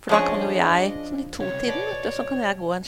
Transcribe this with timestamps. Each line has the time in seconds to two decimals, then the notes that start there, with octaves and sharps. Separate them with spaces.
0.09 F3 G#3 C#4 D4 G#4 D#5 C#6
1.40 C#2 C3 C#5
1.68 B2 D5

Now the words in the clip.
For da kan jo jeg, sånn i to-tiden, vet du, så kan jeg gå en